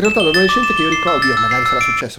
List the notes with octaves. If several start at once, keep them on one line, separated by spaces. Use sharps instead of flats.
E7
G7
A6
D6
E7
G7
C7
E6
A6
E6
C7
E6
D7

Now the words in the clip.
realtà da adolescente che io ricordo, io magari sarà successo,